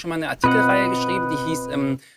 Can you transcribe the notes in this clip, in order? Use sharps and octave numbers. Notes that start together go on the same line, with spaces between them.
B2 C4 F4 B4 D#5 F#5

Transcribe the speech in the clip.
schon mal eine Artikelreihe geschrieben, die hieß ähm,